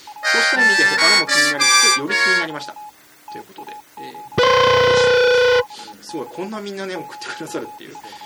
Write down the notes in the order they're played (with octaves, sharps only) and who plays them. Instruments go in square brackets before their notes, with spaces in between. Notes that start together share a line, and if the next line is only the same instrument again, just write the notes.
[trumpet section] B4 C#5 D#5 F5 G5
G3 A5
G#3 C4 A#4 B4 C#6
C#4 D5
G4 C5 G#5 D6
F4 A#4 C#5
[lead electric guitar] B4 C5